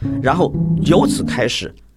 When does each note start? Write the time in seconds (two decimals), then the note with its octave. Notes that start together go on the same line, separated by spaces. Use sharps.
0.02 A2 C#3 C#4
0.26 D2
0.54 E3 F3 G3
0.76 G1 D2 D#3 G3
0.90 D#3 G#3 C4 D4
1.20 A#3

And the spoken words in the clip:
然后由此开始，